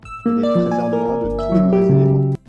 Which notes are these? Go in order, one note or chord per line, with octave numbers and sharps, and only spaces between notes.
E6
A#3
D5
F3
G#5
A#4
G1
E5
F#3
G4
C#3